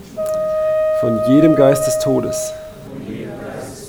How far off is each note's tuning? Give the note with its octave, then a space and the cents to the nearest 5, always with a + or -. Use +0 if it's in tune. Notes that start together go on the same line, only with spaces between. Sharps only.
D#5 +5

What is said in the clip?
von jedem Geist des Todes,